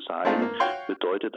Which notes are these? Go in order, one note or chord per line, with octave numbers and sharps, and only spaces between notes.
G#3 A3 C4 D4 D#4 F4
A#3
F#4 C#5 F5 G5 C6 C#6